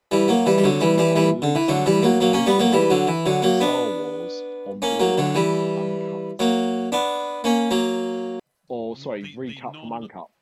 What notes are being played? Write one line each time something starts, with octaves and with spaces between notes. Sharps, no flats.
E3 G3
F#3 A#3
E3 G3
G3
D3 F#3
E3 G3
E3 G3
E3 G3
D3
E3
D3 F#3
E3 G3
F#3 A#3
F#3 A#3
A#3 C#4
G3 B3
F#3 A#3
E3 G3
D3 F#3
E3
D3 F#3
F#3 A#3
B3 D4
A#3 C#4
F#3 A#3
D3 F#3
E3 G3
F#3 A#3
B3 D4
A#3 C#4
F#3 A#3